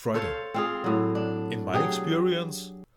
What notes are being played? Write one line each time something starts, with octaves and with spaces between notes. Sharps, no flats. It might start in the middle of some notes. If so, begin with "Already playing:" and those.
A4 C5 C#5 F5
C4 F4 G#4
A2 F#3
D4
F#3 G4 G#4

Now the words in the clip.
Friday. In my experience,